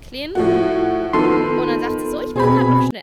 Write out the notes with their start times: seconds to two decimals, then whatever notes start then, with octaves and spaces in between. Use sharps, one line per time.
0.35 A2 F3 F#4
1.13 D#3 F3 B3 A4 B4 C6
2.36 B2 C4 G#4 B5